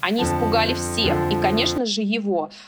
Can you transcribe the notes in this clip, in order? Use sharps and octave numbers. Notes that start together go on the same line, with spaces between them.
F2 D3 F3 A5
F2 D3 F3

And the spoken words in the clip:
Они испугали всех, и, конечно же, его.